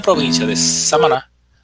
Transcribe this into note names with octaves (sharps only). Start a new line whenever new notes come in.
E2
A#4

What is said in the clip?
provincia de Samaná